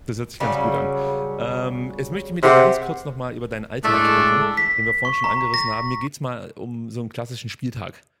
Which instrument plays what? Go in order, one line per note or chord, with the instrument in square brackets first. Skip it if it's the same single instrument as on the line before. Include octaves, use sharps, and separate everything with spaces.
[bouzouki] C#3 F#3 G3
[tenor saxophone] C3 [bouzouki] G4 G#4 F#5
[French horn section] A2 G#3 [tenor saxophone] A3 [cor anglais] D4 [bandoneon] A4
[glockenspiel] B6
C#6
A#5
A#6